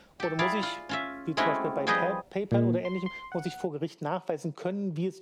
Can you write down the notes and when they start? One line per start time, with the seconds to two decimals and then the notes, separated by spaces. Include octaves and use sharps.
0.20 G4 A4
0.39 E4 G#4 D5 F5
0.63 F4
0.89 C#4 F4 E5
1.37 G#3 A3 C4 C#4 E4 F#4
1.87 F3 G3 G#4 B4 C5 D#5
2.52 A#2
2.85 C6
3.06 C6
3.32 F#5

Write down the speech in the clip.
Oder muss ich, wie zum Beispiel bei PayPal oder ähnlichem, muss ich vor Gericht nachweisen können, wie es